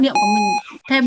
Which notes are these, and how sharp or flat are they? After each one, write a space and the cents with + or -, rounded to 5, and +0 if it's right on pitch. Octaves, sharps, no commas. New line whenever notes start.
G#5 +0